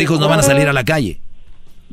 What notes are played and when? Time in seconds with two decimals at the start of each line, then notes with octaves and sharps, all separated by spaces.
0.21 G3
0.28 D4
0.35 G#3
0.42 C#4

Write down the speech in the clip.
hijos no van a salir a la calle.